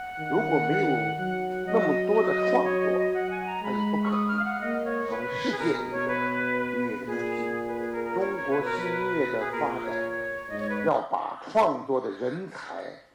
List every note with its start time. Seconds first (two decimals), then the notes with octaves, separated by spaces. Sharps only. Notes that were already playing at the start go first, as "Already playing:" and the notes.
Already playing: F#5
0.19 D#3
1.18 F#3
1.66 F#3 D#5
2.16 D#5
2.64 C#5
2.81 D#5
2.98 D#5
3.14 F#5
3.31 G#5
3.46 A#5
3.62 G#3 B5
4.03 C#6
4.11 D#6
4.28 F6
4.40 F5
4.44 F#5
4.61 A#3 D#5
4.85 C#5
5.11 B4
5.52 G#4
5.59 B2 A#4
5.92 C#5
6.08 B4
6.57 B4
7.06 A#2 G#4
7.67 B4
7.80 G#4
7.92 A#4
8.04 A#4
8.20 C#5
8.37 C#5
8.51 B2 B4
8.65 A#4
8.78 B4
9.40 G#4
9.51 A#2 A#4
9.84 C#5
10.49 G#2 D#5
10.59 C#5
10.70 B4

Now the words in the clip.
如果没有那么多的创作，它也不可能成为世界的一个音乐的中心。中国新音乐的发展，要把创作的人才